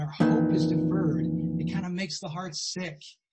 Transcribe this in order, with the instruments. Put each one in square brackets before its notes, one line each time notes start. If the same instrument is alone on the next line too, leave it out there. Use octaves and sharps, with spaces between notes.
[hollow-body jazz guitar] F2 A#2 D#3 E3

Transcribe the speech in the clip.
our hope is deferred, it kind of makes the heart sick,